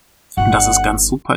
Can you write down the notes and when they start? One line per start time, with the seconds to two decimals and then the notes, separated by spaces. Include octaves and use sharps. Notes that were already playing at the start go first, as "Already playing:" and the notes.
0.37 G1 D#3 F#5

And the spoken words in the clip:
Und das ist ganz super.